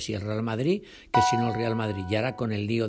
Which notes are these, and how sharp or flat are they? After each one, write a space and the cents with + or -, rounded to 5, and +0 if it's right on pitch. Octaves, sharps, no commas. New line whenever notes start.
F#5 +0 B5 -25